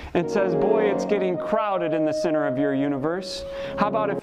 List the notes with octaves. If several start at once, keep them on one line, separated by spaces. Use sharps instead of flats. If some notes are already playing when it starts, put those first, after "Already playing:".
F#2 D#3 F#3 A#3 A#4
G#4
C5
D#5
D#5
D#5
C#5
F2 C#3 G#3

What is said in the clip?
and says, Boy, it's getting crowded in the center of your universe. How about if